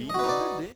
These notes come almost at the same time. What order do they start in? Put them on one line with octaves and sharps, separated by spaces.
D#5 F#4 B4 D#4 D5